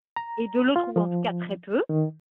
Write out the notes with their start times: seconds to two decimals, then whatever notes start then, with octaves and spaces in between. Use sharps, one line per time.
0.16 A#5
0.76 F4
0.96 F3
1.89 D#3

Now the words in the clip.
et de l'autre, ou en tout cas très peu,